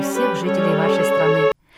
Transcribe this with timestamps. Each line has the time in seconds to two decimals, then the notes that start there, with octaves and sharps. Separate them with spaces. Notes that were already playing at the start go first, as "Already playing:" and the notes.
Already playing: G3 C#4
0.15 G4 B4
0.44 G3 C#4 A4 C#5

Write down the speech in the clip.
всех жителей вашей страны.